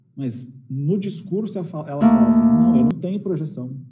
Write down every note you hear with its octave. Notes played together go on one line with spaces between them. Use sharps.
D#2 A3 A#3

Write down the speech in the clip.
mas no discurso ela fala assim: não, eu não tenho projeção,